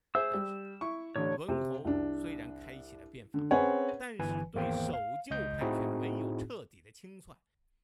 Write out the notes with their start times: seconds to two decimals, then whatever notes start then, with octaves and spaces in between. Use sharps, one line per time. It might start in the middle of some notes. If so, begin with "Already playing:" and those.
0.15 G#4 C5 E5 E6
0.34 G3
0.81 E4 C#6
1.16 A1 D3 C#5
1.48 C3
1.85 C2 D4
3.34 D3
3.51 C4 C#4 G#4 B4 C#5 F#5
4.19 G1 E3 B4 G#5
4.54 G#1 E2 A#3 C5 G5
4.94 F5
5.31 C#2 D#5 G6
5.61 A2 C4 D#4 E4 F#4 G#4